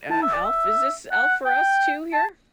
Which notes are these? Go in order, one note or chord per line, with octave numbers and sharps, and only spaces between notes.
A5
E5
D5
E5
F#5
G5
A5